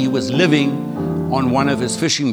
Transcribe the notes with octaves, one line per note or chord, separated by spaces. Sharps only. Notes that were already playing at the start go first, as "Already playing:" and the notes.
Already playing: A2 G3 C4 G4
D3 F3 A#3 D4
F2 E3 G3 A#3 D4
A2 F3 A3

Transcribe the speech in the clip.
he was living on one of his fishing